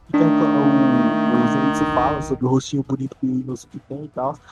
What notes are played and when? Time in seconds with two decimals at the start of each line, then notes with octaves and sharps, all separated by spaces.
0.14 D#3 A3 D4